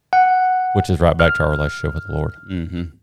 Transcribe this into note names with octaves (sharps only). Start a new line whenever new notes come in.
F#5
F6